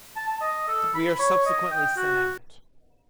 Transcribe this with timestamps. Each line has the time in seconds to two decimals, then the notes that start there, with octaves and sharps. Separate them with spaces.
0.16 A5
0.28 A5
0.41 D#5
0.68 A4
0.94 B5
1.19 C#5
1.46 D#5
1.71 G5
1.96 F#4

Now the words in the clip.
we are subsequently sent out,